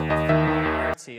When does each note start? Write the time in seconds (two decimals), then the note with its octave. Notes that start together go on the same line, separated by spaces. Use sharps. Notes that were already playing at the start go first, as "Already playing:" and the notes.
Already playing: D#2
0.10 D#2 D#5
0.29 D#3 E5
0.48 D#3
0.66 D#2